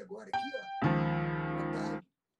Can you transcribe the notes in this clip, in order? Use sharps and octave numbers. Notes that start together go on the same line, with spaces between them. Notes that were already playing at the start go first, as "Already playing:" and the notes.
G5
C#2 D#3 F3